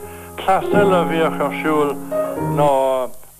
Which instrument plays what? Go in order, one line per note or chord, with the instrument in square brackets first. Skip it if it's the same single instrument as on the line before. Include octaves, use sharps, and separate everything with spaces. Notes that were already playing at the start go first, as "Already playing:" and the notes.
Already playing: [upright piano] F2 G#4
F4
C#2 C#3 F3 G#4
D#5
C#5
D#2 D#3 A#4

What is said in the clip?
clasile bhíoch arsúil ná